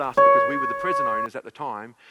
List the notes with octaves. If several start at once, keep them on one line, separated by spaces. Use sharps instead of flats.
C#5